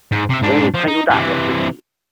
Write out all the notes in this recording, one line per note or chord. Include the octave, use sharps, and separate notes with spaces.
G#2
C3 E5
G#2 D4
F3
D#4
C3 E3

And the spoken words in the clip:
因为春秋战国时期